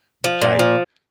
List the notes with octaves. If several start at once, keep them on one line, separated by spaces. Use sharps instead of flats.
F3
A#2
F3